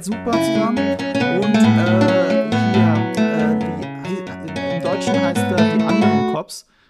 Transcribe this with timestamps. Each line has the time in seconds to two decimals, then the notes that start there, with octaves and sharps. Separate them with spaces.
0.12 F#2
0.33 C#3 E4
0.55 G#3
0.76 F#2 C#4
0.99 F#2 C#4
1.15 C#4
1.20 C#3 B3
1.42 G#3
1.54 A3
1.64 A2 B3
1.86 A2
2.01 D4
2.08 F#3 C#4
2.30 A3
2.52 A2 B3
2.74 A2
2.95 F#3
3.17 A3
3.39 F#2
3.61 F#2
3.82 C#3
4.05 F#3
4.27 F#2
4.48 F#2
4.56 C#4
4.70 C#3
4.85 C#4
4.92 F#3
5.07 B3
5.13 G#2 C#4
5.35 G#2 B3
5.57 E3 A3
5.79 A3
5.89 E4
6.01 G#2 F#4